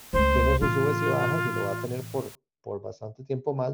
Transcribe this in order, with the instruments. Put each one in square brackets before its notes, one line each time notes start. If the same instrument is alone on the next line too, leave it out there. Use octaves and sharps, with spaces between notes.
[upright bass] C#2 A3 [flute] C5
[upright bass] A2 E3 [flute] F4